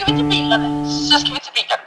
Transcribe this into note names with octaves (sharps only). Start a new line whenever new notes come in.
D3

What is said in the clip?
Så skal vi til bilerne. Så skal vi til bilerne.